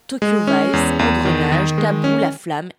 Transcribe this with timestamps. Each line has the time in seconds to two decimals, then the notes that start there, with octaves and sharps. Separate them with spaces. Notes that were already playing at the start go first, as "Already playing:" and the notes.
0.22 G#3
0.47 C#4
0.73 E2
0.99 E2
1.25 D#3
1.52 D#3
1.78 G#3
2.04 C#4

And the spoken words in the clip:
Tokyo Vice, Engrenage, Tabou, La Flamme